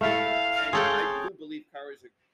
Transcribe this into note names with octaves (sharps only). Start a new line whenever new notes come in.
A3 E4 A4 F5
C4 C#4 G#4 A4 G5